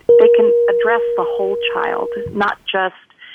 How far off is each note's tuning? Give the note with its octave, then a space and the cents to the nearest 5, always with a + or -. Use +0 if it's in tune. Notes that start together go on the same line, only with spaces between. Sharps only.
A#4 +30